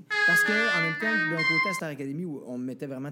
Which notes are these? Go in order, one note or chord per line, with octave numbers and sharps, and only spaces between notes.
G#4
D4
D#4
C6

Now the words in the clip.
Parce que, en même temps, d'un côté, à Star Academy, où on me mettait vraiment